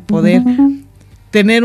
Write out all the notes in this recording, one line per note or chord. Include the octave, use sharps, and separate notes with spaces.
G#3
G#3
B3
B3
C#4